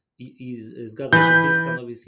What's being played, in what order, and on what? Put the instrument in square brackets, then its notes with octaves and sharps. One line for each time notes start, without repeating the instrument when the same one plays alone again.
[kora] E3 B4 [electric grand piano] G6